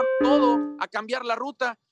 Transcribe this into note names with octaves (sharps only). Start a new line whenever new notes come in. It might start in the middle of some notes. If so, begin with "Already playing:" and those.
Already playing: C5
D4 G#4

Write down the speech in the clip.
todo, a cambiar la ruta.